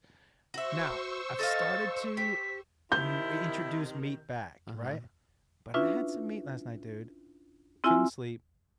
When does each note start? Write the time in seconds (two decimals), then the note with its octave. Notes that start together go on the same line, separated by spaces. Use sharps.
0.54 F#4 C5 E5 C#6 E6
1.39 A4 D#5 F5 A6
2.17 G4 B6
2.92 C3 D#3 E4 G6
5.74 C#4 D4 E4 F4 B4 E5
7.84 C4 E4 F4 E5 G#5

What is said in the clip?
Yep. Now I've started to m- introduce meat back, Uh-huh. right? But I had some meat last night, dude. Couldn't sleep.